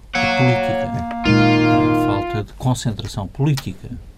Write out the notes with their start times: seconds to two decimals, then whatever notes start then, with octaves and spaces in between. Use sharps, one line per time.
0.15 A#3 C#5 F#5
1.25 A#2 D#3 G#3 F4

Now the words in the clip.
de política, é. a falta de concentração política.